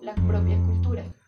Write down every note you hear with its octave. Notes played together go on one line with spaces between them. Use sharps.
F2